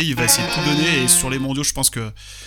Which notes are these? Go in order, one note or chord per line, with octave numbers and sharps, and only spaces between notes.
E3
C#4
F3
A#3
F3